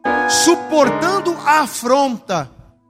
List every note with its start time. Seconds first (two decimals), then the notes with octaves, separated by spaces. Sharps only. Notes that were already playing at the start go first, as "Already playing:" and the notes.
0.05 B3 D4 F4 A#4 G#5
0.84 D3 G#3 D#4 A#4 D5